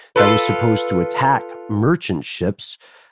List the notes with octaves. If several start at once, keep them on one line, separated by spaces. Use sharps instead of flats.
F4 A4 B4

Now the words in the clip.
that was supposed to attack merchant ships.